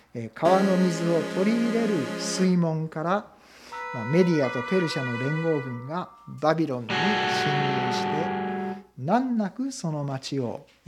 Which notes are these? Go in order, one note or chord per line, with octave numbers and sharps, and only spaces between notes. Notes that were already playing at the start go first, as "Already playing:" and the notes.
F3 G#3 C#4
B4 A#5 E6
D6 C7
G3 F#4 G#4 A4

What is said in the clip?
川の水を取り入れる水門からメディアとペルシャの連合軍がバビロンに侵入して難なくその町を